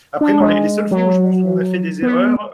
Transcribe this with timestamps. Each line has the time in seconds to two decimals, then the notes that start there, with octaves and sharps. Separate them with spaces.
0.21 D4
0.41 G#3
0.91 F#3
2.02 B3